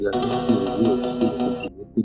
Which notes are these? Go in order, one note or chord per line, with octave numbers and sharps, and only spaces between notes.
B2 F#4
G4
B2 F#4
B2
B2
B2
B2
B2
B2